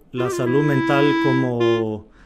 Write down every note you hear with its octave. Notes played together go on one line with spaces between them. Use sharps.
F4
G4
F4
E4
F4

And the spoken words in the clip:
la salud mental como